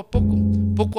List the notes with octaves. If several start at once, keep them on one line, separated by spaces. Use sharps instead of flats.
F#2 G#3